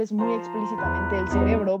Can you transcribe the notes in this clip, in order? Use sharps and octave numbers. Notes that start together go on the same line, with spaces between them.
F3 C5 A#5
E2 B4
E2 G3 D#4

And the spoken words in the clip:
es muy explícitamente el cerebro,